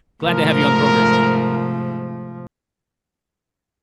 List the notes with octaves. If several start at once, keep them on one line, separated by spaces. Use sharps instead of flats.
G#2 C3 F3 A3 A#4